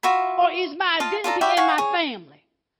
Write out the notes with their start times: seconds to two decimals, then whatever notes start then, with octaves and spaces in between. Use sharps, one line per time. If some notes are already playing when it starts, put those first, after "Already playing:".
0.03 F4 F#4 E5 B5
1.00 F4 D#5 F5 A5
1.24 F4 A4 D5 A#5
1.41 F#4 G4 E5 B5
1.57 F5 F#5 G#5 C#6
1.78 G#4 C#5